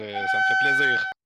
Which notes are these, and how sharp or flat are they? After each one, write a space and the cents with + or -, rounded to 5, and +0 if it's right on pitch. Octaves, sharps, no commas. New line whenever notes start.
G5 -45